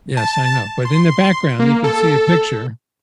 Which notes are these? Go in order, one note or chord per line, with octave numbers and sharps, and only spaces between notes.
A5
C6
A#3
A4